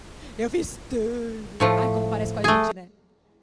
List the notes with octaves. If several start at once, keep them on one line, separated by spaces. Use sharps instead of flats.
A2 F3 A3
A3 G#4